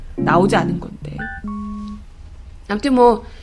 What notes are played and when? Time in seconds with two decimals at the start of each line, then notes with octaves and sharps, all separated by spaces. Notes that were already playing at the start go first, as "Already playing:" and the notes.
0.18 C#3 G3 A3 A#3 C#4 F4
1.02 D3
1.18 G5 F#6 G6 A6
1.44 G#3 C#6